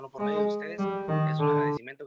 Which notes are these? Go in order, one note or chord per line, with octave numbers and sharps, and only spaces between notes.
G#3
G3
D#3
D3